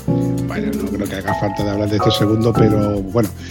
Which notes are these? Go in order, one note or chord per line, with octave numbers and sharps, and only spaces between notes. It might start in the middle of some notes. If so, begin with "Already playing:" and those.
B2 F3 C#4
G#3 A3 C#4
E5 G#5 A5 A#6
C5 C#5 F#5 C#6 D#6
B1 F#2 G#3 G5 E6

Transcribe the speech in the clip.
Bueno, no creo que haga falta de hablar de esto segundo, pero bueno,